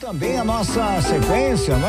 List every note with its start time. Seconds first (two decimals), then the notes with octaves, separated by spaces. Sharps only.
0.23 F3 F#3
0.68 F2 G#2
1.04 A2 G#3 G4 G5
1.27 F#5 A5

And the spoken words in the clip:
Também a nossa sequência, não